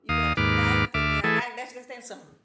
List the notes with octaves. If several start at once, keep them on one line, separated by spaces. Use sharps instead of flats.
D#2 F5 D#6
D#2 G#2 B4 D6 F6
D2 E5 D6 F6
E3 A3 G#4 A4